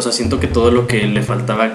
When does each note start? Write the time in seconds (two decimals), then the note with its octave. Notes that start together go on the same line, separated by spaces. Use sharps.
0.24 F#2
0.38 F2
0.51 E2
0.64 F2
0.77 B2
0.90 B2
1.02 C3
1.16 C3
1.28 B2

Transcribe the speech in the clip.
sea, siento que todo lo que le faltaba